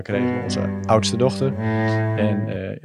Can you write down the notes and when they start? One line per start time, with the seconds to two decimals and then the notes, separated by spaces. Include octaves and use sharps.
0.12 B2
0.49 G2
0.84 G2
1.55 A2